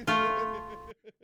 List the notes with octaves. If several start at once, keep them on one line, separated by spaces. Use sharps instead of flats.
A3 F4